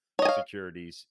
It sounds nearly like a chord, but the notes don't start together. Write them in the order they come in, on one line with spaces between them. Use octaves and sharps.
C#5 D#5 G#5 F5